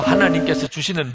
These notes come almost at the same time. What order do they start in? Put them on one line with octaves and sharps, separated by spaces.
D#5 C4 A4 D5 C#4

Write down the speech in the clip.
하나님께서 주시는